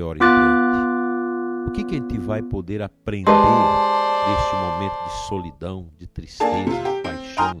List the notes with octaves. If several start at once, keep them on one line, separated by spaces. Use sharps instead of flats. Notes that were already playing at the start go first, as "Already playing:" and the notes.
B3 F4 D6 F#6 A6
G#3 G4 B4 C5 D5 D#5 A5 C6
A#3 D4 G#4 A5
C3 F4
G4
C4
G5 G#5 A#5 C6 D#6 F6